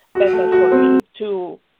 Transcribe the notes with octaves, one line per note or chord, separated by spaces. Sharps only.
F#4
A3
F#4
C4